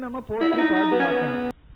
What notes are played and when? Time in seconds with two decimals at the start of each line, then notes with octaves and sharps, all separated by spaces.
0.41 E4
0.52 E4
0.58 D#4
0.74 D#4
0.91 B3
0.99 C#4
1.07 B3